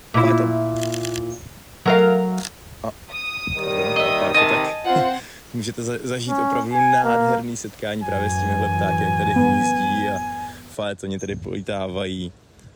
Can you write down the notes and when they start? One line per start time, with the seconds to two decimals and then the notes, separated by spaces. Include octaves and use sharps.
0.14 A#2 E4
1.85 F#3 A#4 F5
3.11 D#6
3.56 D#2 D#3 G3
3.96 D#5 E5
4.34 C3 D#3 D#5 G#5 A5
4.85 C4 F4 C5 F#5
6.29 C#4
6.72 G#5
7.04 A#3
8.03 F#2 A2 E3 G#5
9.36 B3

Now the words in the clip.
Phaeton. A, pardon, pár, pár fotek. můžete za, zažít opravdu nádherný setkání právě s těmihle ptáky, jak tady hnízdí a Phaetoni tady polítávají.